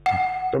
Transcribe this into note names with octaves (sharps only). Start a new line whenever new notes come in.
F#5